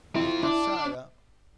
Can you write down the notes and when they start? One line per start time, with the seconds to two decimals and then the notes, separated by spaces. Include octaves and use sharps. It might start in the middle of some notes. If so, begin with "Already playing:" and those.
0.15 C4 E4 F4
0.43 D4 E4